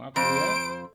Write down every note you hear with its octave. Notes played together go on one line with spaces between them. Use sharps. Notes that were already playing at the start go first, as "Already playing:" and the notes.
F2 C5 D7